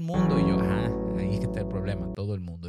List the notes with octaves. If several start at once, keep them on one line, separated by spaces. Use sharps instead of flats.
A1 F#3